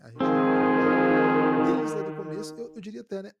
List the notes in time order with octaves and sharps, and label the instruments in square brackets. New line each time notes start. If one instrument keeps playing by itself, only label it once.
[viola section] D#3 [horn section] F3 G#3 G#4 [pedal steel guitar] C4